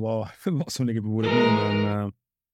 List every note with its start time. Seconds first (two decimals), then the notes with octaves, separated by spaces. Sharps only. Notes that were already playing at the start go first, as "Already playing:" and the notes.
1.20 E3 G#3 A#4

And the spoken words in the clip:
vad, vad som ligger på bordet nu, men eh,